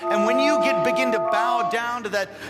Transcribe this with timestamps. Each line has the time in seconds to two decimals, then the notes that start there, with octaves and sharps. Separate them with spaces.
0.01 F4 E5 A5 D#6
1.25 F5 C#6 D6